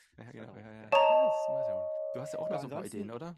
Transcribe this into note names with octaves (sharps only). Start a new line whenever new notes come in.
C#5 D#5 A5 A#5